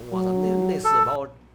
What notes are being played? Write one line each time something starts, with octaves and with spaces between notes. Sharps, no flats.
F#3
A4